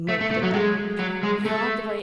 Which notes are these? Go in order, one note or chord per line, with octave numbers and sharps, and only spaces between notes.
A3
A3
A3
F#3
G#3
F#3
G#3
A3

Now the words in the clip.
mörkt ute. Ja, det var ju